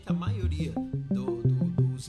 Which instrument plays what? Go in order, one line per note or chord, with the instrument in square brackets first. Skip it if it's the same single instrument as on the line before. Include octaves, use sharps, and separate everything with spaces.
[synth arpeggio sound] F3
G#2
E2
E3
C4
C#3
G3
F4
C3
F3
C3